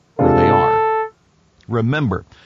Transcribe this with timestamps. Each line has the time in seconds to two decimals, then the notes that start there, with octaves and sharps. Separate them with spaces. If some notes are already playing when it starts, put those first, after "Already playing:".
0.19 C3 G#3 D4 F4 A4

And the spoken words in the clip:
where they are. Remember,